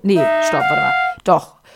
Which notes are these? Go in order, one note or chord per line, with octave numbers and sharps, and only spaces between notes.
D#4 E5
F5 F#5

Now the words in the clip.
Nee, stopp, warte mal. Doch.